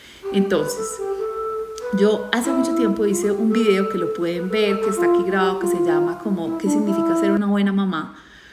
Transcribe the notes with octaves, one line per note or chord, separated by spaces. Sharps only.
G4
B4
A4
G4
A4
B4
E4
F4
A4
G4
A4
B4
A4
A4
A4
F4
G4
F4
E4
E4
D4
E4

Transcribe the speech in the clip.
Entonces, yo hace mucho tiempo hice un video que lo pueden ver, que está aquí grabado, que se llama como ¿Qué significa ser una buena mamá?